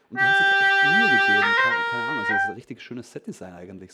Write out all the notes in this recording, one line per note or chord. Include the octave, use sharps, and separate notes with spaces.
G4
A#4
C5
A#4
G5